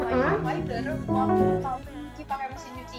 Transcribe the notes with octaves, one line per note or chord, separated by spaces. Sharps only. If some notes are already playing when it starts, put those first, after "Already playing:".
Already playing: F#4
E2
D#3
D#3
E1
C3
E1
G#2 E4
G#2
F#4
A1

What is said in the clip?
microfiber waktu kamu cuci pakai mesin cuci.